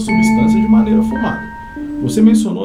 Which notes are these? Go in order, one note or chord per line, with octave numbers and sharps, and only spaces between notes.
C#2 A3 A5 C#7
A#5 G6
D4